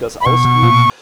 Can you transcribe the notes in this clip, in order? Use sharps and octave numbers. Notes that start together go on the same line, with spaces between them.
B5
B2 C#6
B2
A#2